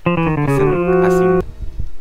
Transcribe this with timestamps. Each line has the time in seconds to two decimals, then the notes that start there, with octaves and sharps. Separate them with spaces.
0.06 F3
0.17 E3
0.27 D#3
0.37 D3
0.47 C#3 G#4
0.57 D3 G4
0.67 F#4
0.72 F3 F4
0.86 F#4